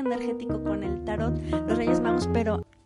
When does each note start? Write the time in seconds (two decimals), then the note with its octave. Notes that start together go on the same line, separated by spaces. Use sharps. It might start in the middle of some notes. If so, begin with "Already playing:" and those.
0.06 B4
0.15 B3 A#4
0.49 C#2 D#4
0.66 D#4
0.83 D#2 F4
1.18 D#2 D#4
1.53 F3 D#4
1.70 F4
1.87 F3 D#4
2.05 F4
2.21 F2 G#4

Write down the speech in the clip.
energético con el tarot, los Reyes Magos, pero